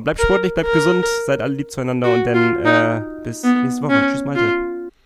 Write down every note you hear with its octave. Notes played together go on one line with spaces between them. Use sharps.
A#4
A#4
F#4
F4
D#4
B3
C#4
F4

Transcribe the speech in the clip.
Bleibt sportlich, bleibt gesund, seid alle lieb zueinander und dann äh, bis nächste Woche. Tschüss, Malte.